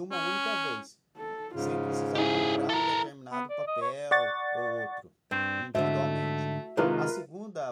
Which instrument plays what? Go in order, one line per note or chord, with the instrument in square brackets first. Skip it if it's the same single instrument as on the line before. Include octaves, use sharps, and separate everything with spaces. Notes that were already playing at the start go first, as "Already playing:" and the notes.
[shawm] C#4
[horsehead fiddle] A4
[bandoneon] G#2 C#3 [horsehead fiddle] F4
[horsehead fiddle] E4 [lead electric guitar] G4 G#4
[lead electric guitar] A4 A#4
[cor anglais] B3
D5
D#5
C#5
[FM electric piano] D5 F#5 C#6 A6
[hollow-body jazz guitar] G2 [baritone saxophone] C4
[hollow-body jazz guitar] G#2 D3 [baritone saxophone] A3 [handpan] F#4 E5
[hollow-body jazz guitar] C3 D#3 G#3 [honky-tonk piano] F4 A#4 B4